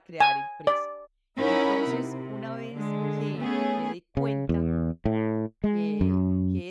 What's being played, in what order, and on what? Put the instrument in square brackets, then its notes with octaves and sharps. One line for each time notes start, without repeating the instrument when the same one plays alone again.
[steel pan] G#5
D5
[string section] C#4 D#4 E4 A#4 F#5 B5
C3
D3 G#3
A3 B3 C#4 G#4
[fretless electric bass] C#3
E2
A2
G#3
F#2